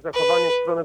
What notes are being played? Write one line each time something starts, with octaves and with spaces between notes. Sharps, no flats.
B4